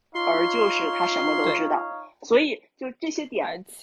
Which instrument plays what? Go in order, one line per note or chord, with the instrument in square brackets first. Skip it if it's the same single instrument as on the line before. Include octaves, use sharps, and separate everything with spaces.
[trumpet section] D#4 C#5 F5 [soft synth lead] F4 [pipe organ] C6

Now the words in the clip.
而就是他什么都知道，所以就这些点